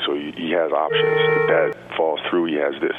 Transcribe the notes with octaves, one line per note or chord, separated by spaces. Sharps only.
D#3 A4 A#4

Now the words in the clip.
So he, he has options. If that falls through, he has this.